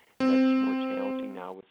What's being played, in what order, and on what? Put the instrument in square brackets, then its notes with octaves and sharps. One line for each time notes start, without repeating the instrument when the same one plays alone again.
[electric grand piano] C4